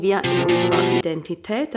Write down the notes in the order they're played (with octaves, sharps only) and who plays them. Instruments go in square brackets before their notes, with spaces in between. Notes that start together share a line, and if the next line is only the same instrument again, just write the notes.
[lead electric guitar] C3 [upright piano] F3
[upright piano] F3
[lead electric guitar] A#2 [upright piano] F3
[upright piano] F#3
[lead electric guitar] B2 [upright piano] G3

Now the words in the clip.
wir in unserer Identität